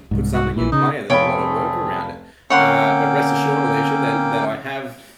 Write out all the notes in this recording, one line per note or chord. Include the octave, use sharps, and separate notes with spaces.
C2 G#2
F#4
A#1 A#2 E3
C#3 D#4
F1 A3 C4 G#4 C#5 F5 G5 B5
D3 A#3 C4 C#4 C#5 F#5 G5 C6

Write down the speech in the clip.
put something in play. and There's a lot of work around it. Uh, but rest assured, Alysha, that, that I have